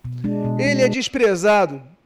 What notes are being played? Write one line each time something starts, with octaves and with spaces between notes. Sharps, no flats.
B2
G#3 D4
B2
G#3 D4